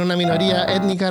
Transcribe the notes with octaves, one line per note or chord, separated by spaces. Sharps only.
F5
C2 E5
C2
C2